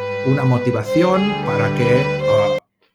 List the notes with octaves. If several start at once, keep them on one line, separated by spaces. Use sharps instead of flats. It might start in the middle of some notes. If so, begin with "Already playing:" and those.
Already playing: G#2 G3 B4
D2 D3 G3 C5
G#4
B4
B4
C5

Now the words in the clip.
una motivación para que ah,